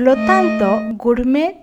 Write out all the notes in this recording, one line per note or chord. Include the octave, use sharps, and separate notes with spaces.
A3 D#5